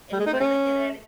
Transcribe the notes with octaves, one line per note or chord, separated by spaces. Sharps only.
G3
G#3
D#4
C4
C#4